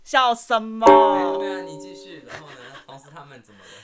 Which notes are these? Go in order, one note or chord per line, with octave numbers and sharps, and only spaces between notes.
D4 G4 C#5 A#5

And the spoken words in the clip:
笑什么没有么没？有，你继续。然后呢？同时他们怎么了？